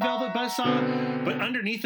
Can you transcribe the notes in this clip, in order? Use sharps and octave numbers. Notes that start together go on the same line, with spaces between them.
E5 F#5 A#5 C#6
B2 D3 B3 C4 D4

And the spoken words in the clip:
Velvet Buzzsaw, but underneath